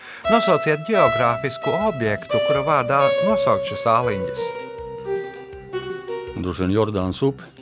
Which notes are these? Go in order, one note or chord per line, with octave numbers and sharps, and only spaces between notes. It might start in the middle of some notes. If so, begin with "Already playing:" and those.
E5
E5
E5
D5
C#5
C#5
B4
A#4
G4
F#4
A#4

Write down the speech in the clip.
Nosauciet geogrāfisku objektu, kura vārdā nosaukt šis āliņģis. Droši vien Jordānas upe.